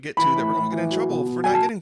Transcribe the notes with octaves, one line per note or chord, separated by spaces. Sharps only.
E3 B5
A2
A2
E3
F#3
B2
B2
F#3 G#5
A5